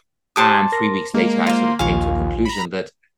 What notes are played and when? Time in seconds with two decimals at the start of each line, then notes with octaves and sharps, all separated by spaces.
0.36 G4 C5 A5 D6 D#6
0.72 A#4 C6 A#6
1.14 G#3 A#3
1.47 F4 C5
1.79 A#1 D#2 F4 F5 G#5 C#6
2.45 A#5 B5